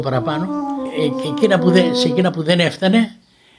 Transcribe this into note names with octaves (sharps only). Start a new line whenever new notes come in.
E4
D#4
D4
C#4
C4
C4
B3
C4
D4
C4
B3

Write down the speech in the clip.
παραπάνω ε, και εκείνα που δεν, σε εκείνα που δεν έφτανε